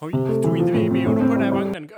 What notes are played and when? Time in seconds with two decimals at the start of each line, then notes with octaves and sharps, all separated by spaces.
0.13 C3
0.29 A3
0.44 E3
0.59 F3
0.74 A2
0.91 C4
1.06 A2
1.21 C4
1.36 G3
1.52 G3